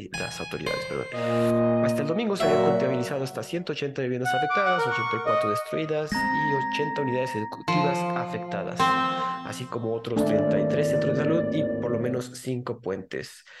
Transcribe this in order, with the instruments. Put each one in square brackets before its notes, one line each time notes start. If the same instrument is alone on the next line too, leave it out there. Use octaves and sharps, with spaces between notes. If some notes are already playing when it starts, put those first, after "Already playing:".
[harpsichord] G#5
C5
[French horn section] A#2 [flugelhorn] D#5
[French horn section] A#2 F#3 [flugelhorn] F#4 [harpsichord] E5
[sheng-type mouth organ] F#5
D6
F#5
A#4
C#6
D#5
[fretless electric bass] G#3 C4 [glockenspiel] A#5 G#6 A#6
[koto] F3
C4
[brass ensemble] G#1 D#2 A2 [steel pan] A3 D4 A4 [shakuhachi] D5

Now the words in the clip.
las autoridades, perdón. Hasta el domingo se habían contabilizado hasta 180 viviendas afectadas, 84 destruidas y 80 unidades ejecutivas afectadas, así como otros 33 centros de salud y por lo menos 5 puentes.